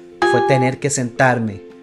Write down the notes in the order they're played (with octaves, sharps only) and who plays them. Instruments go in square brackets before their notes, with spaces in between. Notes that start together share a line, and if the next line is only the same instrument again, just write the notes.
[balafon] F4 [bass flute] G4 [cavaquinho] G#5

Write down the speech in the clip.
fue tener que sentarme